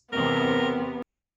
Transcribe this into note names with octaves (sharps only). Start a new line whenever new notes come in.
E2 C3 B3 A#4